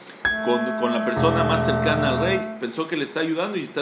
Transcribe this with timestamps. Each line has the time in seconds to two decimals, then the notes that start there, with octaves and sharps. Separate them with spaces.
0.25 A3 G#6
1.16 E1